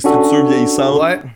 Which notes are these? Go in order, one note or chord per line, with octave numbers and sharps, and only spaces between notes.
C#4 D4 F#4 A4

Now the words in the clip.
structures vieillissantes Ouais.